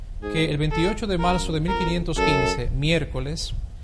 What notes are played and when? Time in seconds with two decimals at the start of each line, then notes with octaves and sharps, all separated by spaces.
0.22 G#2 G#4
0.72 A4
1.19 F#2 A#4
1.68 F2 A#4
2.17 F#2 A4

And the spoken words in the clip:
que el 28 de marzo de 1515, miércoles,